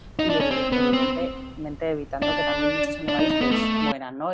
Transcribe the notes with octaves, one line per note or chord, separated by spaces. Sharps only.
D#4
D4
C#4
C4
B3
C4
D4
D4
D#4
D#4
B3
A3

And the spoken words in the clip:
y evidentemente evitando que también muchos animales pues mueran, ¿no?